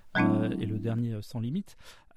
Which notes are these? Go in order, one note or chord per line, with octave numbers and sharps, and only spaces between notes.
F#3 G#3 C4 D4 E4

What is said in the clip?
euh, et le dernier Sans Limite,